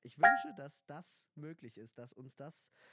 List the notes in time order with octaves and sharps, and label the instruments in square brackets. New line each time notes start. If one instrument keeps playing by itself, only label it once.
[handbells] F5 G5 F6 G#6 A#6